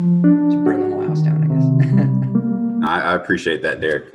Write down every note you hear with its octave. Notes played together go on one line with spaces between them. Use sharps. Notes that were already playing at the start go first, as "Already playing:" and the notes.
Already playing: F3
D4
F#4
D#3
C3
G3
A#3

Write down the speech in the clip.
to burn the whole house down, I guess. I, I appreciate that, Derek.